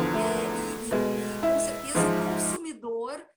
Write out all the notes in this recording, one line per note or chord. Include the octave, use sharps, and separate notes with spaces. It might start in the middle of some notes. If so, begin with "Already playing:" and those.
Already playing: E2 D3 F3
A3
B2 G#3
E4
G#2 F3 G#3